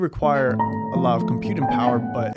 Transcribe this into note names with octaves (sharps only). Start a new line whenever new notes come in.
A3
A2
A#5
A2
F3
A3
A2
G5
B3 G#5
F#5
A2
A2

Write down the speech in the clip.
require a lot of computing power, but